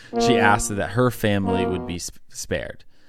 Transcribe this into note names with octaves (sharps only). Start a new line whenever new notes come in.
A#2 A#3
B2 A#3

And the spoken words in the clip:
she asked that her family would be spared.